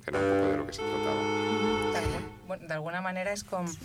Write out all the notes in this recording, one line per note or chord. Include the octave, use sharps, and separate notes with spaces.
G2
G#2 F#4 A4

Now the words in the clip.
que era un poco de lo que se tratava. Uh -huh. D'alguna manera és com